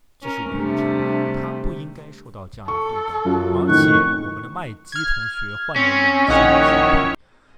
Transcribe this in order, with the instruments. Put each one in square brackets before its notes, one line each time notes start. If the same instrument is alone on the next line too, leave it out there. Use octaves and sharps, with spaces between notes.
[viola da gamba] C#4 A#4
[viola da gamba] C3 G3 A3 [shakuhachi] D4
[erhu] A4 [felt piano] C#6
[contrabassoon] F#2 [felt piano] F4 F#4
[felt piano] F1 A2 [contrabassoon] D#3 [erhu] C#6 [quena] F#6
[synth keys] F6 G#6
[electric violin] C4 [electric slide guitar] C#4
[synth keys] A#1 F#5 F6 [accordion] D#3 D#5 [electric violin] E4 C#5